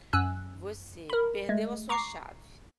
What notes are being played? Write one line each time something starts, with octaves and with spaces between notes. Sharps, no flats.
F#2 G#5 E6 F#6
A#4 B5
G#3 A3
A#5 C#6 D6 C7